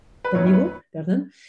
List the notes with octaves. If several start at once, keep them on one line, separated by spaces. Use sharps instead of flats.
B4
F#2 D#3 F#3 B3 C#5
C#5
B4